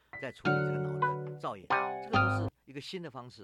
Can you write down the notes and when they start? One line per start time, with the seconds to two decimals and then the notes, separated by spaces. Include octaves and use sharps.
0.13 B6
0.45 D3 F#3 F#5 F6
1.02 B4
1.70 C3 G3 F#5 G#5 A6
2.13 G#1 G5 D#6 F6